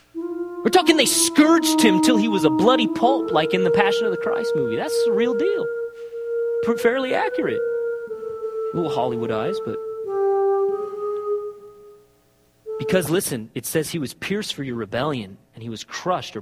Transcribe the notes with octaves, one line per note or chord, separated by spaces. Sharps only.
E4
F4
D#4
E4
D#4
D#4
E4
A4
A#4
A#4
A#4
A#4
A#4
B4
A#4
A4
A4
A4
G4
G#4
A4